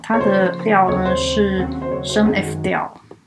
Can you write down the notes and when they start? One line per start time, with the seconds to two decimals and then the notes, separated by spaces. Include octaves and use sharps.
0.14 C#5
0.20 C#3 F3 A#3 C5
0.88 D#2 C#3 F#3 C4 C#5
1.05 C5
1.57 D#2 C#3 F#3 C4 F#4
1.82 C5
1.91 C#5
2.09 C5
2.26 F#2 D#3 G#3 G#4
2.43 F#4